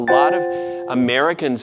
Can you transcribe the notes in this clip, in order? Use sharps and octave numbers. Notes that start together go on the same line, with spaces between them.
F4 C5 F#5 G5 A6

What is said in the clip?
lot of Americans